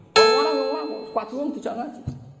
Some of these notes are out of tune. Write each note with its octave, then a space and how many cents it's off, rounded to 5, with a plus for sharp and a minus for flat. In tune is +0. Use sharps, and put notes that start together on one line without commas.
A4 +0 G#5 -15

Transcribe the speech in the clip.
Kon orang yang ngamuk, sepatu uang tidak ngaji.